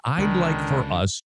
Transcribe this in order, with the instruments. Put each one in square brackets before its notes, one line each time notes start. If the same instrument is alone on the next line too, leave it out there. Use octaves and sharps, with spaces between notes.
[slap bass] C#2 [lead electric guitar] D3 B5 [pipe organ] D#3 [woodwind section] D4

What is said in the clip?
I'd like for us